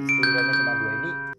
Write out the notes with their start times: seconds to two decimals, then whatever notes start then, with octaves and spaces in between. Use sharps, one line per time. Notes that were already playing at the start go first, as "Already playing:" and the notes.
Already playing: C#3
0.09 D7
0.23 G6
0.38 G6
0.53 G6